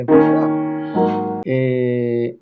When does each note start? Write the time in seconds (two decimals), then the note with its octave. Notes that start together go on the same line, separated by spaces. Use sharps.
0.08 D#3 A#3 C#4
0.94 G#2 F#3 A#3